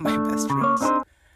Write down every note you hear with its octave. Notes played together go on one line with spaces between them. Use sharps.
A3 D4
C#3
A#3 C#5
C4 D4 D#4 G4 G#4 C5